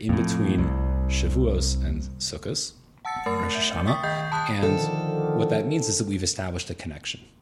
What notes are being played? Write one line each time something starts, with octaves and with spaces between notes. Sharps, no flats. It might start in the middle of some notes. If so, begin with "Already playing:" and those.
F2 A2
C2
F#5 A5 E6 A6 C#7
A3 A#4 A6
E5 G6 C#7
G5 C#6 D#6 A6 B6
D#3 D#5 G5 G6 C7
A5 B5 D#6 F#6 G6
D3 D#3 F3 A4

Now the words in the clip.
In between Shavuos and Sukkot, or Rosh Hashanah. And what that means is that we've established a connection.